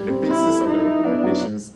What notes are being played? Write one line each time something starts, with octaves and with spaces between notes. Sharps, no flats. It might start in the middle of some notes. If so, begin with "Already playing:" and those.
Already playing: G3
C4
C4 E4
A4
D#4 E4
E4
B3 D4
F#3